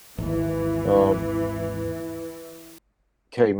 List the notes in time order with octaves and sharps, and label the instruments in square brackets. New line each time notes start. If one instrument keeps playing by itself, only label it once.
[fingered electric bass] G#1 D#2 [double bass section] E3